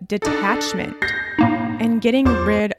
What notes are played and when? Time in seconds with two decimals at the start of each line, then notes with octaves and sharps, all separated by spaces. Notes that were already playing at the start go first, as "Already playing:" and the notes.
0.22 D4 D#4 A4
1.02 G6 A#6 C7
1.39 A2 A#3 D#4
2.25 E2 F3 C5 D6